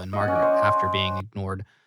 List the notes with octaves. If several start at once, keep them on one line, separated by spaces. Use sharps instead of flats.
D#5
F#5
C#4
D5
C5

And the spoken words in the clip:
and Margaret after being ignored